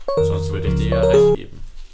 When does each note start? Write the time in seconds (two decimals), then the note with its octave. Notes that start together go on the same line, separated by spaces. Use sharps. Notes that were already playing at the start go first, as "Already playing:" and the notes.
0.08 C#5
0.17 F2 D#3 A#4
0.65 C#2 C#3 F3
0.92 C#5
1.03 A#4
1.14 C#3 F3 G#4